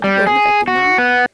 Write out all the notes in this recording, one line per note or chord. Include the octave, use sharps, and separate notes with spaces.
G3
G#4
F#4
B3